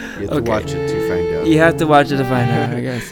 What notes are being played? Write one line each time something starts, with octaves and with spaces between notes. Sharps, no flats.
E2
E2
C#3 A4
E3
E2
E2
C#3
E3
G3 G4
G1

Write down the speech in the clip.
You have to watch it to find out. You have to watch it to find out, I guess.